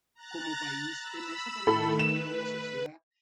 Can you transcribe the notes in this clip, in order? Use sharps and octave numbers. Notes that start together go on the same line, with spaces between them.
A#5 F#6 A6
B5 E6
A2 D#3 A3 A4 B5
B4 E7